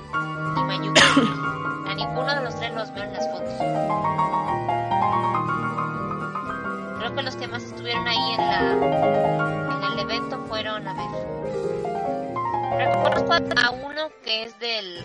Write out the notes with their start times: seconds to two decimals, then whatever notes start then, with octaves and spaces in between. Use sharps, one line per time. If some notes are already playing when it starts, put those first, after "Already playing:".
0.13 D#3 C#6 F6
0.35 D#3
0.56 C4 A#5 C#6
0.78 D#3
1.00 C#3 C6 D#6
1.11 C#6 F6
1.22 C#3
1.43 C#3 C#6 F6
1.65 C#3 C#6 F6
1.86 D#3 C#6 F6
2.01 F5 G#5
2.08 D#3
2.15 D#5 G5
2.30 A#3
2.51 A#3
2.74 C3
2.96 C3
3.17 A#3 D#5 G5
3.39 A#3 C5 D#5
3.60 D#3 C#5 F5
3.75 D#5 G5
3.83 G3
3.89 G#5 C6
4.04 D#3 A#5 C#6
4.18 A#5 C#6
4.25 D#3
4.33 A#5 C#6
4.48 A#2 G5 A#5
4.68 A#2 F5 G#5
4.91 G3 G5 A#5
5.01 G#5 C6
5.12 A#2 A#5 C#6
5.23 A#5 C#6
5.34 D#3 C6 D#6
5.48 C#6 F6
5.56 A#3
5.63 C#6 F6
5.77 D#3 C6 D#6
5.99 G3
6.11 D#6
6.21 G3 C#6 F6
6.35 C6 D#6
6.43 C4
6.49 D#6 G6
6.64 G3 C#6 F6
6.86 C4
7.08 A#2
7.29 A#2
7.52 A#3
7.73 A#2
7.94 F3 A#5 C#6
8.16 C3 G5 A#5
8.38 F3 F5 G#5
8.49 F5 G#5
8.59 C3 G4 A#4
8.71 G#4
8.82 D#3 C#5 F5
8.92 D#5 G5
9.02 G#3 C#5 F5
9.14 D#5 G5
9.24 D#3 F5 G#5
9.39 C#6 F6
9.47 G#3
9.67 C#3 C#6 F6
9.82 C#6 F6
9.89 A#3
10.11 C#3
10.34 A#3
10.55 C4
10.77 D#3
10.87 A#5
10.98 G#3 G#5 C6
11.12 C5 D#5
11.20 D#3
11.27 A#4 C#5
11.41 G#3 G#4 C5
11.53 G4 A#4
11.63 F3 G#4 C5
11.85 G#3 F5
11.95 G5
12.04 C3 C#5 F5
12.29 A#2
12.36 C6
12.45 A#5
12.50 A#2 G#5
12.63 G5
12.71 A#2 C#5 F5
12.86 C#5 F5
12.93 G3
13.01 C5 D#5
13.15 C3 A#4 C#5
13.37 C3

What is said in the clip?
ni Mayuki. a ninguno de los tres los veo en las fotos. Creo que los que más estuvieron ahí en la en el evento fueron, a ver, Reconozco a- uno que es del.